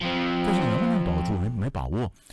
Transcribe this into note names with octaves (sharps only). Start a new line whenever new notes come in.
F3 C4